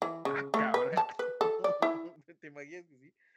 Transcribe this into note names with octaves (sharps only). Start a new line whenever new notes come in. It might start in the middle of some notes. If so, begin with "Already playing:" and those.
E3
C#3
A3
B4
A5
B4
A4
D5
E4